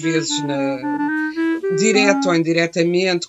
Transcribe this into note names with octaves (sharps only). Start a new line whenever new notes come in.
E4
D4
D4
C#4
D4
D4
D#4
E4
G4
C4
C#4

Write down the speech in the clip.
vezes na, direto ou indiretamente,